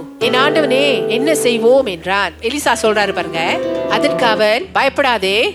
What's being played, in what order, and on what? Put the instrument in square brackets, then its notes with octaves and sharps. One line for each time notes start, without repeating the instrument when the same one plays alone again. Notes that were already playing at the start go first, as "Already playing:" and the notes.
[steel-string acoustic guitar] D3 A3 B3 G4
[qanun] E5
F#4
G4
F4
C4
B2
E4
D4
E3
F3
C4